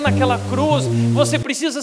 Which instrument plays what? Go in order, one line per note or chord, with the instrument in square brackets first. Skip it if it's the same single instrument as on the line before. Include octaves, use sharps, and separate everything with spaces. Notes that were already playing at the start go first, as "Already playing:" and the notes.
[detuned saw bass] G2
C3
A#2